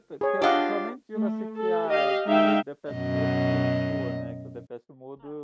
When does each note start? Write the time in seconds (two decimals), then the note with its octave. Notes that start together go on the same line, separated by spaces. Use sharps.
0.21 G#4 C#5
0.42 D4 F4 G4 D#5 F#5
1.16 A3
1.56 A4
1.88 G4 D#5 F5
2.27 G#3 D#4 E5 F5 G5
2.91 F#2 B2 D#5